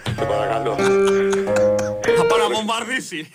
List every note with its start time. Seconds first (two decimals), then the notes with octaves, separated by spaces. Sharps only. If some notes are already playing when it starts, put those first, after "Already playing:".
0.18 C#3
0.78 G3
1.47 G#2
2.08 A#4